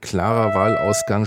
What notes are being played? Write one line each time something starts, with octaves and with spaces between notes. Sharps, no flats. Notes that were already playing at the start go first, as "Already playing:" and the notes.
E5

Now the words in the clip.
klarer Wahlausgang